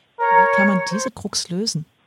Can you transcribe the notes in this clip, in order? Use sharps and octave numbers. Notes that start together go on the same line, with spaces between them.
A#4 C#5
C5